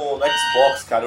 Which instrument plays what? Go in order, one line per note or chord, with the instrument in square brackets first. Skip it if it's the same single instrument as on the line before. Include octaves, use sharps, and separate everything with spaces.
[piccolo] A#5 [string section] F#6 G6